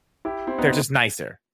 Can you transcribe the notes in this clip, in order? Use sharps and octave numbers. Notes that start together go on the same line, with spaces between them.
E4 G4
C4 E4
B3 D#4